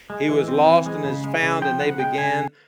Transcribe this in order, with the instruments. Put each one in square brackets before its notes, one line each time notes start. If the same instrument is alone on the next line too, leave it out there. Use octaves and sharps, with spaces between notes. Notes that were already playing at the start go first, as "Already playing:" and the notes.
[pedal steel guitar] G#3
E3
C4
E3
G#3
C#3
G#3
C#3
F3 G5
C#3 F#5
G#3 G5
C#3 G#5